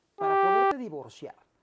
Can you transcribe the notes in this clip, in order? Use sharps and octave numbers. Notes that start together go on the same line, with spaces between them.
G4